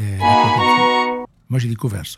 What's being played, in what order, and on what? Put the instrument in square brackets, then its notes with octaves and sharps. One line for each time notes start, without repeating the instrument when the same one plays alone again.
[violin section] A#3 D#4 F#4 G#5 B5
B3 D#4 F#4 A#5 C#6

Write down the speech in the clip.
l'aquaculture. Moi, j'ai découvert ça.